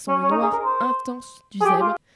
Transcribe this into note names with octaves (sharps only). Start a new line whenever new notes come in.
C#4
C#4
D#4
G#4
A#4
C5
G#4
G4
F4